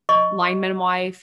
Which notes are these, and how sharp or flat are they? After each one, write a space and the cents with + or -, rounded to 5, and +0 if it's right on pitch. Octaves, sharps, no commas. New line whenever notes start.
D#5 +0 C#6 +15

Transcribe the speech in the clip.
lineman wife.